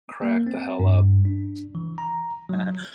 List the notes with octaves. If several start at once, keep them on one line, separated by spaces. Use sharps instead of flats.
A#3
C4
G2
D4
E3
A#5
F#3